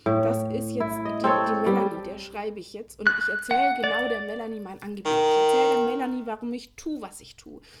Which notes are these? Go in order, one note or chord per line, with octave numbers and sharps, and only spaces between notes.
A2
E4
D#5
C4 A4 C#5
G3
F#6
F#5
D5
D#3